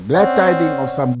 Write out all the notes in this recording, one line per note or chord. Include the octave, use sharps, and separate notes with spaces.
C4 C#4 C#5 D5 F#5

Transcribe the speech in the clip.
glad tiding of some